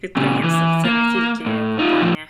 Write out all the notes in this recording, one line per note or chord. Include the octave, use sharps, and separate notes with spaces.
A#2 C#3
E3
A#3
A2
D#4 F4
A2 F3